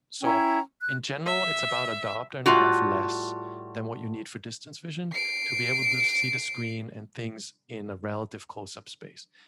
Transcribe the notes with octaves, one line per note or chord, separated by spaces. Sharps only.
C#4 E4 G5 A#5
F#6
E5
A2 G3 F4 F#4
C7 D7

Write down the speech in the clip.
So in general, it's about a diopter and a half less than what you need for distance vision to be able to see the screen and things in a relative close up space.